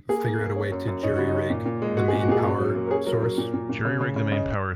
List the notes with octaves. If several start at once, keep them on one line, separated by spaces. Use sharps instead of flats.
A#3 G#4
A#3
A#3
C#4
F#2
F#2
C#4 D#4
C#3 F#4
D#4
C#4
A#2
A#2
G#3
G#3 F#4
A#2 G#4
F#4
A#2 G#4
F#2 F#4
F#3
A#3
A#4
C#4 G#4
F#3 A#4
F#3 A#4
A#2
A#2
A#2
C#3
C#3
C#3
C#3 D#5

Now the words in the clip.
figure out a way to jury rig the main power source? Jury rig the main power